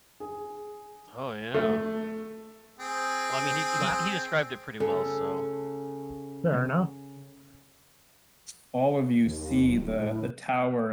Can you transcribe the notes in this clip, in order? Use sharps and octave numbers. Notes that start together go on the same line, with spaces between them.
G#4
A3
C4 G#4
C#3 A4
D#2
D1
A2